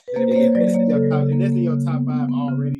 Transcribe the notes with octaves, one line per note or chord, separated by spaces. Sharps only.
B4
A#3 C5
C5
A#3 C#5
F#3 D5
A#3 C#5
C#3 A4
C#3
A#3
A#3
C#3
B3
B3
B3
C#3